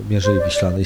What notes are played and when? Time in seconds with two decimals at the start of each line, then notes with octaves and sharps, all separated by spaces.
0.23 C5
0.39 D5
0.55 D5